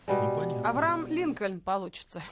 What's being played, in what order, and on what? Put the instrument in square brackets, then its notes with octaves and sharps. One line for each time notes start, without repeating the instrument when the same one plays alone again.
[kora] B2 G3 G#3